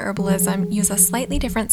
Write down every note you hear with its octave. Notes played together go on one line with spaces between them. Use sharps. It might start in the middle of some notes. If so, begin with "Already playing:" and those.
F3 F#3 G#4